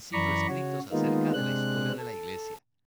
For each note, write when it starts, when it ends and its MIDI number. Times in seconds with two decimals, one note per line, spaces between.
0.13 0.47 42
0.13 0.47 52
0.13 0.47 74
0.13 0.47 82
0.13 0.47 83
0.13 0.47 85
0.48 0.79 49
0.48 0.79 66
0.48 0.79 73
0.92 1.32 51
0.92 1.32 56
0.92 1.32 58
0.92 1.32 59
0.92 1.32 63
0.92 1.32 65
1.34 1.92 48
1.34 1.92 56
1.34 1.92 60
1.34 1.92 62
1.34 1.92 90
1.99 2.53 69